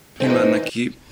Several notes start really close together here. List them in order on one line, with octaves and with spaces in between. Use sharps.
C4 C#4 D#4 E3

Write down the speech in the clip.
Nyilván neki